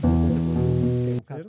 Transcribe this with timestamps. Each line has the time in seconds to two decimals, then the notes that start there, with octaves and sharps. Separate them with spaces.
0.03 E2
0.29 E2
0.55 B2
0.83 B2